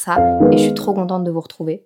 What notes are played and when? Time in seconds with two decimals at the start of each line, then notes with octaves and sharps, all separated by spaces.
0.16 F2 F5
0.40 D#3 G#3 B3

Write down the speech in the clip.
ça et je suis trop contente de vous retrouver.